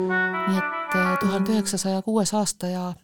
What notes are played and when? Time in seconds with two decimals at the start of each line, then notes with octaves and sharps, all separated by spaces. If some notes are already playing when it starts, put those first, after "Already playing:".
Already playing: F#3
0.10 F#4
0.33 E4
0.55 D4
0.72 E4
0.89 D4
1.05 C#4
1.22 G3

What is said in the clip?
nii et äh, tuhande üheksasaja kuues aasta ja,